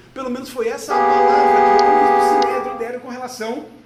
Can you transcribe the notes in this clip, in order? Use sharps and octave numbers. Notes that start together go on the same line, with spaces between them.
A#3 B3 G4 G#4